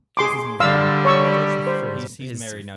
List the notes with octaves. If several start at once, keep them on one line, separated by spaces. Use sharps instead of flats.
G#4 C6 D6
D3 G3 F5 C6 E6
C#5 C#6 E6
C5